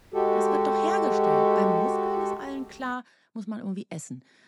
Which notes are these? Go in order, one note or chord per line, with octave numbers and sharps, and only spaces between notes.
G#3 F#4 G4 A4